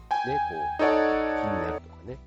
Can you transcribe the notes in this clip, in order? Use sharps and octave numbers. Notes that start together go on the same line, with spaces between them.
G5 G#5
D#4 A4 C#5 D5 F#5